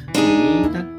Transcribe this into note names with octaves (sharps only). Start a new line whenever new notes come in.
D4 D#4 G4 G#4